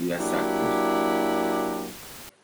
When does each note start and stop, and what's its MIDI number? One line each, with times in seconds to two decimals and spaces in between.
0.18 1.91 54
0.18 1.91 58
0.18 1.91 62
0.18 1.91 64
0.18 1.91 67